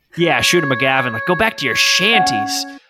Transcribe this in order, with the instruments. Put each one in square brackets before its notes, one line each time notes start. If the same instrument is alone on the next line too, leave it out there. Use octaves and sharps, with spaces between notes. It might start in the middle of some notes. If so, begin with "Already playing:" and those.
[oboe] C#5
C#5
C#5
[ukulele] C#4 F#5